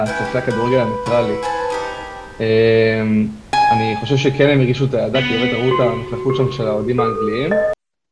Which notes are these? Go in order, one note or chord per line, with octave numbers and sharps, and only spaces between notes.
C#4 E4 B4 G5
G4
B4
E4 B4 F#5 C#6
G#4 B4 C5 A5
D#4 G4 A#4
G#5
B3
F#4
G4
A4
D#5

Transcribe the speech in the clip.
צופי הכדורגל הניטרלי. אה, אני חושב שכן הם הרגישו את הידה, כי באמת ראו את הנוכחות שם של האוהדים האנגליים.